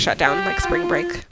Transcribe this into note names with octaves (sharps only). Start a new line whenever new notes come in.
G4
F4